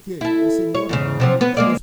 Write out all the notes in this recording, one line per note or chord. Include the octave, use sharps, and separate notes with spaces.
E4 A4
C#5
E2 G#2 C#3
C3 F3 F#3
B3 B4
G#3 A#3 D5